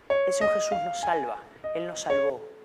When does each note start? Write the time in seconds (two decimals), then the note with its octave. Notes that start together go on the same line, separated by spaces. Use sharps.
0.10 C#5
0.41 D#5
0.72 F5
1.03 G#5
1.64 D#5
2.10 C#5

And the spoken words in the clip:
El Señor Jesús nos salva, Él nos salvó.